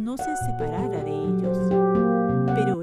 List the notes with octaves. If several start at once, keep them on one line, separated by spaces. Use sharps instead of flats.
F#5
A#2
A4
G3
G4
F#3
C5
F#3
G4
A#3
C3
F#5